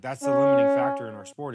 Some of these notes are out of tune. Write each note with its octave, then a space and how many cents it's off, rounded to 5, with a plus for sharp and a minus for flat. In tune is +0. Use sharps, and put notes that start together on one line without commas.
C#4 +5